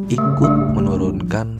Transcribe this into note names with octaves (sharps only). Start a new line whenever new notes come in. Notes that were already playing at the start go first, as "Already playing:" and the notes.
Already playing: G3
C#3
A3
C#3
A3 D4
G4
G3
C#4
F3